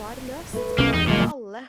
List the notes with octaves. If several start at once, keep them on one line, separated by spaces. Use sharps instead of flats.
A3 B4
B1 B2 A#3 C#4
E2 G2 D#4
A1 A#2 C#3 F3 F#3 G#3 A#3